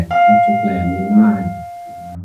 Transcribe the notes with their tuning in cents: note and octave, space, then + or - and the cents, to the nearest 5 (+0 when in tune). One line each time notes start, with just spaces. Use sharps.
F5 +0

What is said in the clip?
แทบจะแปลไม่ได้